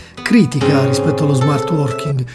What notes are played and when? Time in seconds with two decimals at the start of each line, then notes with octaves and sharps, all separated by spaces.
0.17 B3
0.61 G#2 C#3 C4 C#4
1.41 A4
1.90 E5